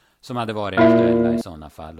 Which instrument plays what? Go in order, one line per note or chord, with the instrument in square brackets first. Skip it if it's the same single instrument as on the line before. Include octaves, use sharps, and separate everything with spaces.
[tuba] A#2 [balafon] A#3 E4 E5